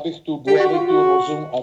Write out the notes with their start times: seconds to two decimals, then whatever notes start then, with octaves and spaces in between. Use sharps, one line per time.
0.47 G4
0.59 F#4
0.72 F4
0.84 F#4